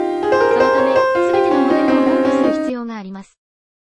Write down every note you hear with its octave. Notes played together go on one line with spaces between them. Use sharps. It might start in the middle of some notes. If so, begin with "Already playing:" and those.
Already playing: D#4 F4 G4
G#4
C5
A#4
A#4
C5
C#5
C5
F4
G4
C#4
D#4
C4
C4
C#4
D#4